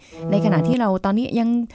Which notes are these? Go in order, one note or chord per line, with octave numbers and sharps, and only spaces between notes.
E3